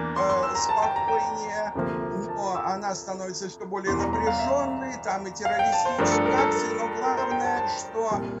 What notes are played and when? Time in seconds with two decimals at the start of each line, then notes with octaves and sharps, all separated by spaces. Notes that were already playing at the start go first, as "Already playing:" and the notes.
Already playing: E2 E3 A#3 D4
0.16 C6
0.29 C6
0.43 E6
0.55 A#5
0.69 A5
0.82 G5
0.96 A#5
1.08 G5
1.75 D2 C3 F3 A#3
2.28 A5
2.55 E6
3.86 E1 E2 E3 G3 C6
4.00 A#5
4.13 A#5
4.27 F5
4.39 E5
5.45 F5
5.59 G5
5.72 A5
5.85 C5
5.98 G2 F3 A3 D4 A#4
6.11 A4
6.25 A#4
6.38 A4
6.52 A4
7.04 A#4
7.18 C5
7.31 G5
7.44 A5
7.57 A5
8.11 C2 A#2 G3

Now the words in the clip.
э, спокойнее, но она становится все более напряженной, там и террористические акции, но главное, что